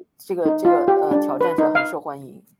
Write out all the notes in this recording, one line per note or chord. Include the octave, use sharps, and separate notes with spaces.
D#4
F4
G4
D4
B4
D#4
F5